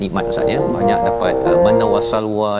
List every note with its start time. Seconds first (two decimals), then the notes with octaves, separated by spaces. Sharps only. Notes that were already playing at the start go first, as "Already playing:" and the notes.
0.15 A#2
0.37 C2
0.58 F3
0.81 A#3
1.02 A#2
1.25 C2
1.46 F3
1.68 A#3
1.90 A#2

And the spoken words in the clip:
nikmat ustaz ya. Hmm. banyak dapat uh, menawasalwa